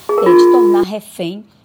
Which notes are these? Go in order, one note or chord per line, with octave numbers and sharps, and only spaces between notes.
G#4
A#4
F4